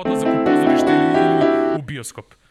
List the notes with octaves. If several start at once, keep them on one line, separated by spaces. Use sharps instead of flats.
A3 C4
C4 E4
D4 F#4
C4 E4
E4
D4 F#4
E4 G4
E4 G4